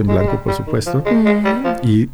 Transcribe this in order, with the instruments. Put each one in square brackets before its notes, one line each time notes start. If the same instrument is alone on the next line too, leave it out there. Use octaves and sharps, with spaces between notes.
[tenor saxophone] G#3
G#3
G3
G3
D#3
F3
G#3
G#3
G3
F3